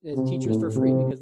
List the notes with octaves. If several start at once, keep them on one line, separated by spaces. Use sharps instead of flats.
C3
A2
C3